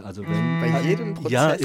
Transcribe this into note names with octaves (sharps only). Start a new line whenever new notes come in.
E3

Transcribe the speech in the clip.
Also wenn Bei äh, jedem Ja, Prozess?